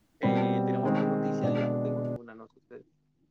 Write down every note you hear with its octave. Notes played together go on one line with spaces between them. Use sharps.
B2 G3 C4
D#3 G#3 C4
B2 G#3 D4